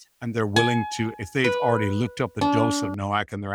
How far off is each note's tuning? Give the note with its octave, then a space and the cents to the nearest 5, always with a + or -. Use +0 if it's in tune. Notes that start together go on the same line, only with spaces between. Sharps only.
G#5 +30
B4 -10
D4 -35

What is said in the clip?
and they're willing to, if they've already looked up the dose of NOAC and they're